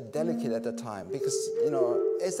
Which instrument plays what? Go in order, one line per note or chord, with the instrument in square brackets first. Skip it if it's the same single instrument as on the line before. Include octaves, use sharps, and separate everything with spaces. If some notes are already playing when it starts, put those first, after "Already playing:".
[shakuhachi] A#3
G4
A4
A#4
F4
G4
A4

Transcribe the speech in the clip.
delicate at the time because you know it's